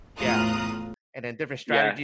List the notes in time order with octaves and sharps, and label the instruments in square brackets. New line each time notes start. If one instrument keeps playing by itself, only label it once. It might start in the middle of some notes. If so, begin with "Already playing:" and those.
[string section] E2 A2 F4 A#5 D#6 F#6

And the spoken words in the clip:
Yeah, and then different strategies.